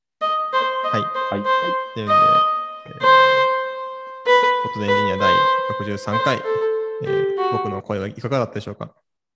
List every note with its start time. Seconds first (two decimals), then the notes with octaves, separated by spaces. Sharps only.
0.21 D#5
0.53 C5
0.84 D#5
1.15 C5
1.46 C5
2.09 D#5
3.02 C5
4.26 B4
4.88 B4
5.20 C5
6.12 C5
6.44 A4
7.06 G4
7.38 F#4